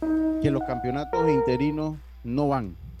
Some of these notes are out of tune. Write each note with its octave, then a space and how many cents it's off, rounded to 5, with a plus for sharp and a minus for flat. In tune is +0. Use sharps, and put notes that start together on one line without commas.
D#4 +25
F#5 -10
A#4 -15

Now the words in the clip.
que los campeonatos interinos no van.